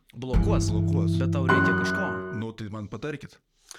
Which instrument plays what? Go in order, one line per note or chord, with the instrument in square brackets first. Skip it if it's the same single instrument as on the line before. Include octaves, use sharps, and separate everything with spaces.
[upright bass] G2 E3
[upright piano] F#2 C6 F#6